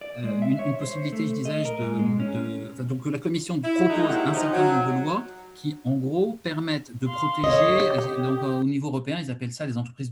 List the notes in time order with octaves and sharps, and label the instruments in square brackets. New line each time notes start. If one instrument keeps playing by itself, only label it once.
[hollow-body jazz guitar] D5
G#3
E5
C#5
C5
A3
D#5
A#4
G#2
G#3
C#4
[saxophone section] E4
F#3 G#3 A3 D#4
A#2 F#3 E4 F#4 G4 F#5
F3 D#4
F#3
[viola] F5 C6
[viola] D3 C#5 [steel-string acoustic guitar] D#5
[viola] G4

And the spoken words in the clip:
euh, une, possibilité, je disais, de, donc la Commission propose un certain nombre de lois qui, en gros, permettent de protéger, donc au niveau européen, ils appellent ça les entreprises